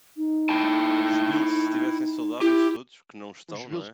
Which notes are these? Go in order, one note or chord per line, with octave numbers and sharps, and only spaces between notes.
D#4
E4 G5 A5
E4 G4